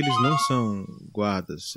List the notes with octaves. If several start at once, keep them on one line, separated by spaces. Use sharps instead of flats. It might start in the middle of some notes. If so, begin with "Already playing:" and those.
F#5
C6
D#6
F5
C#6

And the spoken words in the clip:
eles não são guardas.